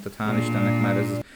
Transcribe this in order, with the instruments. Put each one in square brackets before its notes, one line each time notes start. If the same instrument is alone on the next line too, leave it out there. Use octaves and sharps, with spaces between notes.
[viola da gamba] A#2 D4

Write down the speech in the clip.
Tehát hál' Istennek már ez,